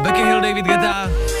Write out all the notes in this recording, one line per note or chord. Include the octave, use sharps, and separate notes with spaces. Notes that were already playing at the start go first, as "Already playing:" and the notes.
Already playing: G#4
F#4
F#4
F4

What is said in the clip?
Becky Hill, David Geta,